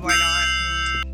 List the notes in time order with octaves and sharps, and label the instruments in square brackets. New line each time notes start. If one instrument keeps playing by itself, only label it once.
[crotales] E6 G6 C7 C#7 F7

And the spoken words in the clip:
Why not?